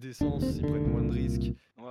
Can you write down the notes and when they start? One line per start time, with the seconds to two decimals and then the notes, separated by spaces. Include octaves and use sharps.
0.21 F1 D#2 D3 D4
0.42 C4
0.63 D3
0.85 C2 A#2